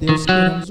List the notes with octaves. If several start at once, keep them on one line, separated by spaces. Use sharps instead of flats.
D#3
F#3